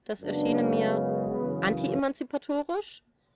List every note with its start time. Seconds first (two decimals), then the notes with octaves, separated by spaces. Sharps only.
0.21 F#2 C#3 G#3 B3 D4
1.31 F#2 C#3 E3 B3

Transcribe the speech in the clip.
Das erschiene mir anti-emanzipatorisch,